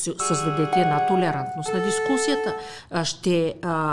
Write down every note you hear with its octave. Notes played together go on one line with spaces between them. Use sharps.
G3 F#4 G#4 E6
F#5
A4